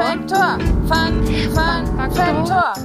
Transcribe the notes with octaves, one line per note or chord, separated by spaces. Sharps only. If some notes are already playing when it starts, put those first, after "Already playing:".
Already playing: D#2
D#2
F#3
F1
D3
D#2
D3
F1
E2
E2
B2
B2
F1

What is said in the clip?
Faktor. Fun, Fun, Fun Faktor.